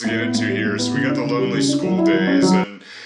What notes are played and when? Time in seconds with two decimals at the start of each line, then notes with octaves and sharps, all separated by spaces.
0.04 A2
0.20 B3
0.34 A2
0.49 G3
0.65 A2
0.79 B3
0.94 C#3
1.09 D4
1.24 C#3
1.39 G3
1.54 C#3
1.68 D4
1.83 F#3
1.98 E4
2.13 F#3
2.27 C#4
2.42 F#3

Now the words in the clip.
to get into here. So we got the lonely school days, and